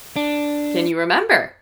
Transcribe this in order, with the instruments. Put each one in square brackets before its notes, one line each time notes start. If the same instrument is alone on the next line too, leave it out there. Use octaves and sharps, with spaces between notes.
[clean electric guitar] D4